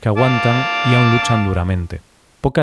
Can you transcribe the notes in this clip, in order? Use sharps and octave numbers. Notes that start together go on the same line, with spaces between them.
F5 A5 D6